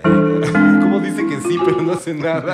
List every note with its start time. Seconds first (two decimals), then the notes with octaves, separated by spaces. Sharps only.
0.04 E3 G3 D4 E4 A4
0.55 G#3 C4 D4
1.20 E4
1.45 F4
1.57 F#4 G#5 D6